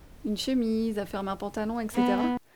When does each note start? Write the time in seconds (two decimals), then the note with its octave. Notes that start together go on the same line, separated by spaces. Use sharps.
1.95 B3